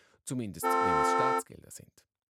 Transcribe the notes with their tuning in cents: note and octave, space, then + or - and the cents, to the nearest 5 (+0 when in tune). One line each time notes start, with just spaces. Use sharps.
C4 +10 F4 +0 A4 +30